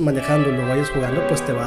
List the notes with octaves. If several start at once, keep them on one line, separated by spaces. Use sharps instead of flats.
C#4 D5 E5
G4 C5 E5
G#3 B3 C#4 E4 G4 C#5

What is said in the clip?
manejando, lo vayas jugando, pues te va